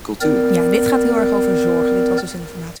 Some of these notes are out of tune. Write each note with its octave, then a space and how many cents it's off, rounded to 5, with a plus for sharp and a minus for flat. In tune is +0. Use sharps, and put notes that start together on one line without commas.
C4 -45 A#4 +0 D5 +0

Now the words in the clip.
culturen. Ja, dit gaat heel erg over zorgen. Dit was dus in de formatie